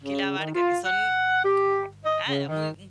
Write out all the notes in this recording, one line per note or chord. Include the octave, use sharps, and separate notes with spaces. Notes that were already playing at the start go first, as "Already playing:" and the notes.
C#3
D#3
F4
F#5
G4
D#5
C#3
D#3